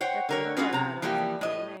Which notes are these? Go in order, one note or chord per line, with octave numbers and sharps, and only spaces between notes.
C5 C#5 F#5 G5
D3 A#4 C#5
C#4 F4 F#4 G#4 B4
C3 A#5
E3 F3 G3 A#3 G4
A2 D#5